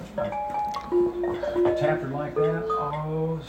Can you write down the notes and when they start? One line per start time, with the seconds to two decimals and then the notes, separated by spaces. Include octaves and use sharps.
0.18 D5
0.32 G#5
0.54 G#5
0.76 C#6
0.92 F4
1.23 E5
1.43 D5
1.56 F4
1.67 D#5
1.88 E5
2.36 A4
2.70 D#6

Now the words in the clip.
it. I tapped her like that. Oh,